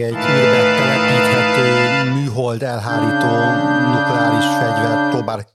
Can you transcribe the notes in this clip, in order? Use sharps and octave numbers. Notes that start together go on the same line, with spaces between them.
A2 D#3 E3 B4 F5 A5
C#3 D4 G6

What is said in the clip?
egy űrbe telepíthető, műhold elhárító nukleáris fegyvert próbál